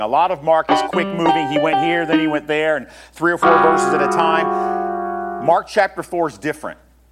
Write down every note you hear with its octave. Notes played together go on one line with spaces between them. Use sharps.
D4 F#4 G4 D#5 B5
G3
G4 A#5
D5
G4
D#4
G3 F4 F#4 G#4